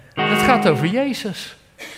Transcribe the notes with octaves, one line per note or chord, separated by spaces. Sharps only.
D#3 G#3 D#4 F#4